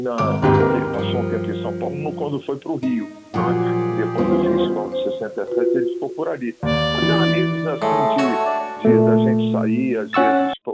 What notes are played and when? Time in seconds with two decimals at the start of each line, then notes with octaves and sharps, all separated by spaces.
0.18 G#1 D6
0.42 D#2 G#2 D#3 C4 G4 B4
0.60 A#4
0.94 G2 F3
2.83 D#4
3.34 A#2 F3 F#3 F4 G4 G#4 D5 F#5
4.18 D#2 E3 G3 B3 C#4 F4 C5
4.92 C5
5.47 F4 F#4 B4
6.63 D#2 D5
7.02 E3
7.82 A2 G#3 A3
8.18 A3 F#4 C#5
8.46 D4 D5
8.85 A#2 A3
10.13 C#4 F#5 C#6 E6 A6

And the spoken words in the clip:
na, porque ele passou um tempo em São Paulo no, quando foi para o Rio. Né? Depois do festival de 67, ele ficou por ali. Mas eram amigos, assim, de, de da gente sair, às vezes,